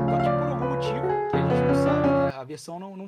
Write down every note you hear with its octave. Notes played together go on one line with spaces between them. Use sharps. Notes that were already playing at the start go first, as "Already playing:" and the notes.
Already playing: D2 C#3 F3
F5
F5
D5
B4
A4
F#4
G#4
F2 C#3 F3
B3
C#4
D4
C#4